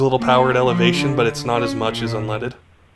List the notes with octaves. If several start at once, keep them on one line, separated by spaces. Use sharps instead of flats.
A#3
F3
D3
C#4
A#2